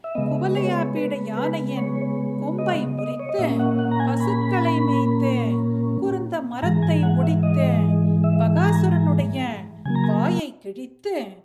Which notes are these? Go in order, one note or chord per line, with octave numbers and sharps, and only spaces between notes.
E5
C#3 G#3 B3 D#5
C#5
B4
B4
C#5
D#5
D#5
C#5
D#5
A#2 A#3 C#4 E5
F#5
F#5
A#5
G#5
B5
G#2 E3 G#3 A#5
G#5
F#5
E5
D#5
E5
G#5
A#5
C#3 F#3 A#3 G#5
A#5
G#5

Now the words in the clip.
குவலையாப்பீட யானையின் கொம்பை முறித்து பசுக்களை மேய்த்து குறுந்த மரத்தை ஒடித்து பகாசுரனுடைய வாயை கிழித்து